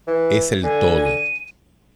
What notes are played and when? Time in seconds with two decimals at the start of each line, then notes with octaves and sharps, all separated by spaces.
0.07 E3
0.63 D3 G#5
1.05 D#7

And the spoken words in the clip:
es el todo,